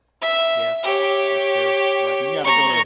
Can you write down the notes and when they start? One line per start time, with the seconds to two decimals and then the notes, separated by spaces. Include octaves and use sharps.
0.22 E5
0.83 G4 C#5
2.44 A#5 C#6